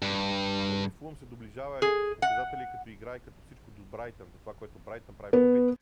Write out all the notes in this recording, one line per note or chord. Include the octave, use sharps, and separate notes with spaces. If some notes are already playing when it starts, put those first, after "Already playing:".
G2
G#4
F#5
B3